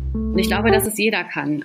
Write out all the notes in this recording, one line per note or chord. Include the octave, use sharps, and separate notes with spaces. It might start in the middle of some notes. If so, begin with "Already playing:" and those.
Already playing: C2
A3
A3
A2
G4